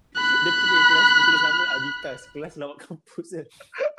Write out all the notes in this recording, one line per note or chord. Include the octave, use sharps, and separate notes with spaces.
B5 F#6